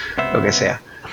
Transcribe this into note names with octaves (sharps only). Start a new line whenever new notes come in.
C#2 C3 B3 C5 E5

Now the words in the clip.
lo que sea.